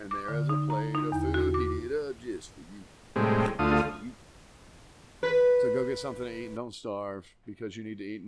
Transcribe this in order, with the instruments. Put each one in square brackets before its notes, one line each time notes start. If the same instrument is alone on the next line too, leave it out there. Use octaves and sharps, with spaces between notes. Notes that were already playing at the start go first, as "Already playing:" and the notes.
[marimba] D6
D3
D#4
A#5
D#4
E2
F#4
D6
[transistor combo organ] A2 C3 G3 G#3
D2 A3 F4 D#6
[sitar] B4